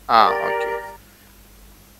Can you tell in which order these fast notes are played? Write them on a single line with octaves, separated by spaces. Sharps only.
G4 D5 A#4